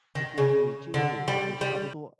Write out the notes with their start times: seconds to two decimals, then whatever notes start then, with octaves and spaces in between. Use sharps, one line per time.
0.15 D#3
0.38 C#3
0.94 D3
1.28 G3
1.61 G3